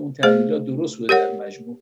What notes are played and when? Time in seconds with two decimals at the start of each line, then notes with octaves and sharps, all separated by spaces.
0.23 A3 G#4 C5
1.09 G4 A#4 C#5 F#5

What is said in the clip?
اون تحلیلات درست بوده در مجموع